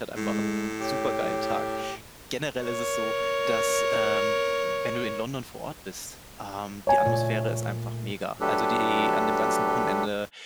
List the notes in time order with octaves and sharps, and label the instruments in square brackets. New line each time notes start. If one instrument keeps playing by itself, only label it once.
[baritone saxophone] A2 [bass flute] G#3
[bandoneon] G4 [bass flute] C#5
[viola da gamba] A#4 C#5
[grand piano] C#5 G#5
[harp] A#2 A3
[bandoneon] F#3 A3 D4 G4 A4 B4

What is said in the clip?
hatte einfach einen super geilen Tag generell ist es so, dass ähm, wenn du in London vor Ort bist, ähm, die Atmosphäre ist einfach mega. Also die an dem ganzen Wochenende,